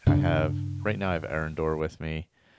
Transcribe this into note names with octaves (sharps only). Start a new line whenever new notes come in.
G2 C#3 D4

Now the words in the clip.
I have right now I have Erendur with me.